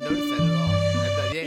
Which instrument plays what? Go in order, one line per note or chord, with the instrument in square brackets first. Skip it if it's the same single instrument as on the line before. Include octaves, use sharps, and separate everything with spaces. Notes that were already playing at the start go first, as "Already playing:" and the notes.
Already playing: [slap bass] B3 [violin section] D5
[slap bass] D4
E3
G2
B3